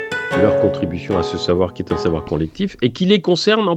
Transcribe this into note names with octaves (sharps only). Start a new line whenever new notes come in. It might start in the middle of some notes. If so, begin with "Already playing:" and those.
Already playing: A4
B4
C#3 F#3 A3 C#5
B2 G#3
B2 G#3